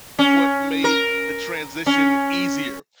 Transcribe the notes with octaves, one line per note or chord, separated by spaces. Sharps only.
C#4
A#4
C#4